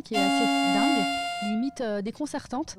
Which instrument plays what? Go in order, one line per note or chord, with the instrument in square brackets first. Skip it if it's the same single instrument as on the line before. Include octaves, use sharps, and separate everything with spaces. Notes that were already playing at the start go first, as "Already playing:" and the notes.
[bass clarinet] C#4 [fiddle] F5